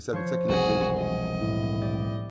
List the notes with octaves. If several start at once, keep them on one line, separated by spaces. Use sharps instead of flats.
F3 C5 C#5
E1 C2 F#4 G#4
D#5
A2
G4 D5